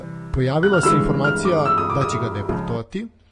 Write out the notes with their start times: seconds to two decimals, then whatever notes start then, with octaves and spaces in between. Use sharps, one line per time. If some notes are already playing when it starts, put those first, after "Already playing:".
Already playing: C3 E3 G3
0.63 F#6
0.73 F6
0.83 G2 E3 G#3 E6
1.24 F6
1.45 D6
1.65 E6
1.78 D#6
1.90 D6
2.01 D#6
2.49 C#2 C#3 F3 G#3